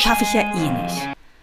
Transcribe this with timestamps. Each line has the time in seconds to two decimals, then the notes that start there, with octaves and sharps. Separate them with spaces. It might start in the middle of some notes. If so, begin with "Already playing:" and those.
Already playing: G#4
0.16 G#3
0.57 F2
0.97 C#3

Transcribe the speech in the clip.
schaffe ich ja eh nicht.